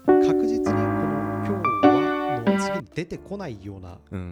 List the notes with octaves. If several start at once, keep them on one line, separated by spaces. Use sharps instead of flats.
D4 F#4
G#1
D6
D4 F#4
G3